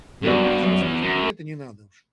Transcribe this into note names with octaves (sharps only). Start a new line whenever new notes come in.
F#2 G3 B3 D4 F#4 B4
G2
F#2
E2
F#2